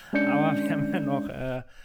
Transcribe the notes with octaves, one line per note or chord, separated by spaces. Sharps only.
G#3 C#4 D4 D5 G6 C#7